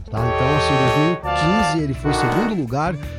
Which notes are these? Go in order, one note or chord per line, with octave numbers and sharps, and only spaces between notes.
G4 A4 C#5 D#5 G5
B2 F3 D5 F5 A5
D3 D#3 D4 F#4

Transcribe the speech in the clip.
tá? Então, assim, em 2015 ele foi segundo lugar,